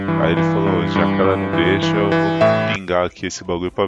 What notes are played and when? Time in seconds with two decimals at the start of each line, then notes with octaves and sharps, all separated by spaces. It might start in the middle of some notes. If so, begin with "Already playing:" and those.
Already playing: G2
0.08 E3
0.37 E3
0.66 G2
0.96 G2
1.24 G2
1.53 E3
1.83 E3
2.12 E3
2.41 A2 E5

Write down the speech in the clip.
Aí ele falou, já que ela não deixa, eu vou pingar aqui esse bagulho pra